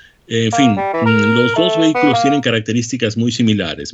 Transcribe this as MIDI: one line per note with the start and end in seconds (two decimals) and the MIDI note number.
0.53 0.70 58
0.76 0.92 55
0.94 1.01 52
1.06 1.51 70
1.56 1.86 57
1.95 2.10 59
2.13 2.34 58